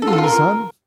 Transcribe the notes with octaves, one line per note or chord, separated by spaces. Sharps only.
A4
F4
A4
F4
A#4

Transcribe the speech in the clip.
insan